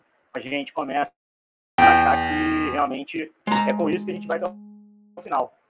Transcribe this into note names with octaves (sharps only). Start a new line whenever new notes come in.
E2 G5
G#3 A#5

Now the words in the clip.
a gente começa a achar que realmente é com isso que a gente vai até o final.